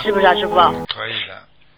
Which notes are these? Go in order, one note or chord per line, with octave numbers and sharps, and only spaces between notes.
G#3 B5
A5
G#3 G#5
G#5
E2 G#5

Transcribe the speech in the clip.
是不是啊，师傅？嗯，可以的，